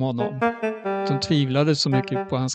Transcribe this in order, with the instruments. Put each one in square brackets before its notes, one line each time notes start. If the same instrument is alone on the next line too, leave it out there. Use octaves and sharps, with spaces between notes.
[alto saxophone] G#3
A#3
A3
G3
G3
G3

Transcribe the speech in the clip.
honom. De tvivlade så mycket på hans